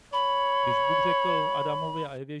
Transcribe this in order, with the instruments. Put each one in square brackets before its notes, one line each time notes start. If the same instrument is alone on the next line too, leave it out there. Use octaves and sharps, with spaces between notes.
[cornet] C#5 [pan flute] B5